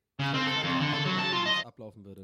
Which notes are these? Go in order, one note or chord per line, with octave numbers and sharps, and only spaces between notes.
C#3
C4
A4
F2
D3
A4
F#3
A5
F4
D#5